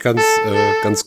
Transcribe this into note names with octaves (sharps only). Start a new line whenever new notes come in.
A4
A4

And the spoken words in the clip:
ganz, äh, ganz